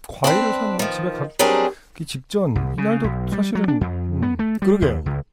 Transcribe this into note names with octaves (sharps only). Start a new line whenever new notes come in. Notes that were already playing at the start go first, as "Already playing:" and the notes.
C4 D4 B4
D#3 F3
F#3 G3 C4 D4 G#4 A#4
C2
C#3
B1
G3
F#3
D4
F2
B3
A3
G3
D#2
C#2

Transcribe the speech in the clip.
과일을 사는 건 집에 가기 직전 이날도 사실은 음, 그러게요.